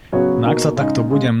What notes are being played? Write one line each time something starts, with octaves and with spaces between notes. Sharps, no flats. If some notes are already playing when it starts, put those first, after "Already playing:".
C#3 F#3 B3 F#4 C#5
B2 A#3 D#4
C#3 G#3 D#4
C#3 G#3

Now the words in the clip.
no ak sa takto budem